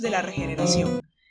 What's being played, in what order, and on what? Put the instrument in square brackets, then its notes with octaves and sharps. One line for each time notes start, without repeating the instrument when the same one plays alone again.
[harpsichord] E3 G3
[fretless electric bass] C2 C#3
[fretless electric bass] D3 D#3 D4 [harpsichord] F3 F#3
[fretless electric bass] D#2 G#2
[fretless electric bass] B3 [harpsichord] B4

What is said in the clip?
de la regeneración,